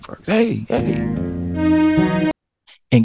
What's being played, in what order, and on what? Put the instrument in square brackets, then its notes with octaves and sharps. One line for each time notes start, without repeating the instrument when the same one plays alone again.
[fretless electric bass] G#1 A#2
F2
[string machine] D#4
[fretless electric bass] E3 F#3